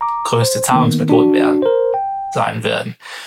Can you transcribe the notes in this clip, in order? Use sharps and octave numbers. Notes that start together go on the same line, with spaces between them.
A#5 D6
C5
D#3 A#3 B3
D4 F#4
A#4 C5
G5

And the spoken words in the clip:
größte Zahlungsmethode werden, sein werden.